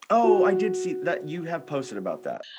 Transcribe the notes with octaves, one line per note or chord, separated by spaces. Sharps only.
F#4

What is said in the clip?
Oh, I did see that. You have posted about that.